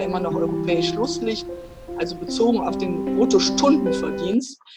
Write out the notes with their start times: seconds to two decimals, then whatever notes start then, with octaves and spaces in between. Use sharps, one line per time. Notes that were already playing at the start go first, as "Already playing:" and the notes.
Already playing: G3
0.31 E3
0.70 F4
1.09 F4
1.49 C5
1.88 F4
2.28 C4
2.67 G3
3.07 C4
3.46 G3
3.86 B4